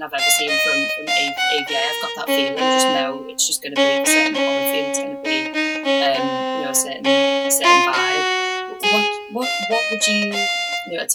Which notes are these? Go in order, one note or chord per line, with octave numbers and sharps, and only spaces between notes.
F5
D#5
F5
F#5
A#4
C#4
C4
C#4
D#4
C#4
D#4
D#4
C#4
C4
C#4
F4
F#4
G#4
F5
D#5
D#5
F5